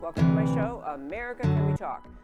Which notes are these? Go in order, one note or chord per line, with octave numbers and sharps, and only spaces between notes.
D2 C3 E3
F#2 D3 F#3